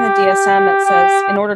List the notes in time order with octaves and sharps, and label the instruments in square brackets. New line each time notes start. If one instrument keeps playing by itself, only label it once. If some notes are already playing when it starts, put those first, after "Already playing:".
Already playing: [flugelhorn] G4
G4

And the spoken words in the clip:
the DSM that says in order